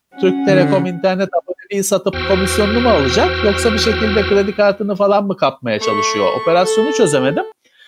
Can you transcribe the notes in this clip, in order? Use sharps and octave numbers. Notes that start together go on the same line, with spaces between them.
C#4 F#5
E2 F#4 C5 G5 E6 F6
A3 C#6
A4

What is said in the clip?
Türk Telekom Hmm. internet aboneliği satıp komisyonunu mu alacak yoksa bir şekilde kredi kartını falan mı kapmaya çalışıyor? Operasyonu çözemedim.